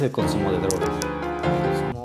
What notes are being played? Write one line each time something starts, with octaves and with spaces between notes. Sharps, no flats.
D2 D3 F3 D#4
G4
D2 D3 F3 G#4
B4
F4
D2 D3 F3 F4
G4